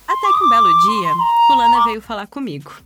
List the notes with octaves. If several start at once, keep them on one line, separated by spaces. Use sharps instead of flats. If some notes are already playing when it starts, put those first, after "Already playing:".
C6
D6
D#6
D6
C6
C6
A#5
D6